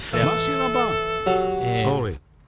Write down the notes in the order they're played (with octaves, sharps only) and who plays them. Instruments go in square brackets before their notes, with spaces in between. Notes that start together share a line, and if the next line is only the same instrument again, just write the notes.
[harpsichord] E3 [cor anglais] A4
[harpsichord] F#3 [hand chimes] G4 F#5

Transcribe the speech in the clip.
מה. השיר הבא? אורי.